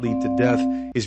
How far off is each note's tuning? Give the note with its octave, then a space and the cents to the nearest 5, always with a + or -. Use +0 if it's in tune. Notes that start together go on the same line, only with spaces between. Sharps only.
C4 +0 D5 +0 F5 +25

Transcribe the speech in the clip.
lead to death is